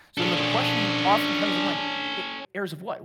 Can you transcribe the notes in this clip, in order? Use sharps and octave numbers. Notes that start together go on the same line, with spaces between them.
C#4 D4 G#4 A4